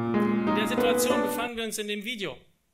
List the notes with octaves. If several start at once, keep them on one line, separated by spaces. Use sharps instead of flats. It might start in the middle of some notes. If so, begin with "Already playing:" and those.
Already playing: A#2
G#3
D#4
B3
D4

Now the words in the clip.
In der Situation befanden wir uns in dem Video.